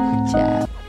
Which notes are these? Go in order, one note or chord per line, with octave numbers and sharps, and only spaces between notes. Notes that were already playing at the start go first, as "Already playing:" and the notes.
Already playing: A3 C4 F#5 A#5
A2
D#4 D#5 F#5